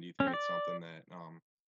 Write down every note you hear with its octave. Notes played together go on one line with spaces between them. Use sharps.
C#4
C4
D5